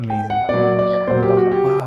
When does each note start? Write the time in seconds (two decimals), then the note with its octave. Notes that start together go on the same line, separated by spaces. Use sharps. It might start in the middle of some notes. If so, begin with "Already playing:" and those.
0.10 G5
0.30 F#5
0.49 A#2 F#3 D5
0.79 D5
1.07 A#2 F#3 C5
1.23 G4
1.37 F#4
1.52 G4